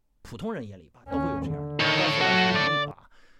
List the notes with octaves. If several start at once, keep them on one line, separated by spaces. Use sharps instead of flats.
D#2 C#4
D3
D#3 A4 C#5
F#3 F#4
D3 D5